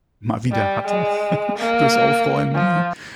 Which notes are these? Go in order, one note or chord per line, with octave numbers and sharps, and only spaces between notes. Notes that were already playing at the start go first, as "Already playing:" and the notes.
G3
G#3
A#3
F3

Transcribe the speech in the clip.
mal wieder hatte, durchs Aufräumen,